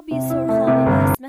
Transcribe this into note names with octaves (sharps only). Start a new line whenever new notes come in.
C3
E4
A3
C3
G1